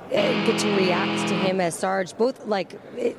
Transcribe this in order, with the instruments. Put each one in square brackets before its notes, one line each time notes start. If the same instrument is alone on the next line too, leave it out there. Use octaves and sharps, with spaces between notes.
[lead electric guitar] E3 G#3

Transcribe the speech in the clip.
get to react to him as Sarge, both like,